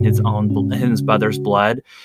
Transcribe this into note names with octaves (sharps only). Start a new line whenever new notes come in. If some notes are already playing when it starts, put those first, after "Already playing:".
Already playing: G#2 B2 F#4
G#3
C#4
C#3
F#4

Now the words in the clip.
his own, in his brother's blood.